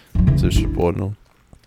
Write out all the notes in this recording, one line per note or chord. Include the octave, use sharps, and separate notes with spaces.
A1 F#3
C#3 E3
F#2
D4 E4